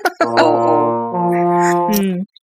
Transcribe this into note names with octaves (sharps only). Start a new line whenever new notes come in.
A#2
F3